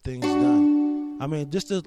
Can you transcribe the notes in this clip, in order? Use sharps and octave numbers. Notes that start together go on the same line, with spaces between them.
D4 F#4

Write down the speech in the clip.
things done. I mean, just as